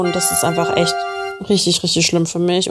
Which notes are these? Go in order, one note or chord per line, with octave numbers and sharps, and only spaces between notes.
G4 F5 F6